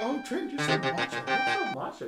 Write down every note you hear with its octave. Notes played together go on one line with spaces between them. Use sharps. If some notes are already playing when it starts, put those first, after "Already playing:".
Already playing: G5
D3
C3 D#3
C3
A#2
A#2
C3 G5
A#2